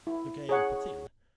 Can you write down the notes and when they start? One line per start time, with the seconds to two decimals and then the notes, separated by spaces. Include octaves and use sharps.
0.07 E4
0.49 G#4 C#5 F#5